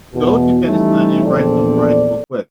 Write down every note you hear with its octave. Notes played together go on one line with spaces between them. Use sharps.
E2 B2
E3 G3 A3 C#4 D#4 E4
A#1 E2 C4 D4 A4 D5